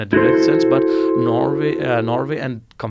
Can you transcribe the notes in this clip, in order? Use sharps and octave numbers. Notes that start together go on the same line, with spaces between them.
E4 F#4 A4 C5